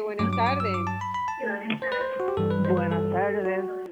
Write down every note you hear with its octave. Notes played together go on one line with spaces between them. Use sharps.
G2 F#3 D6
D6
D6
E6
D6
A5
B5
B5
A5
C5
B4
C5
F#4
G4
G2 E3 G3 A4
B4
C5
B4
A4
F#4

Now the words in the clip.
buenas tardes. Buenas tardes,